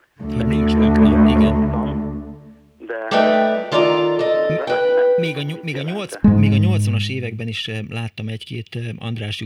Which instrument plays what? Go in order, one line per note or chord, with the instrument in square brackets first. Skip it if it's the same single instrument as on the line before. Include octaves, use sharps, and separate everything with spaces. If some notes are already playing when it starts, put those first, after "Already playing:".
[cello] D2 D3
[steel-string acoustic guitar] G3 A3 D#4 B4 E5 G5
D#3 F4 A4 D5 G5 A#5
A4 D#5
B4 G5
[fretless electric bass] G#2 G#3